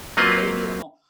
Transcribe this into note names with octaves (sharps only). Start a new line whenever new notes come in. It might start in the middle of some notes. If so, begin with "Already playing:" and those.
F#3 A#3 C4 F4 B4 D#5